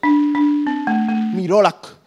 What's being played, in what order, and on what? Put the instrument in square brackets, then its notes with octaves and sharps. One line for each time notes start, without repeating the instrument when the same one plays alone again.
[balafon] D4
D4
C4
A3
A3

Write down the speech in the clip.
Miró la,